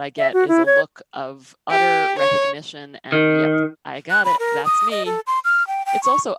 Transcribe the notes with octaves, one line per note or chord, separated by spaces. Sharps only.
E5
F#4
E4
C#5
G4
C#5
D#3
F#6
B5
A#4
D#6
D#5
A4
C6
F6
G5
G5
C#6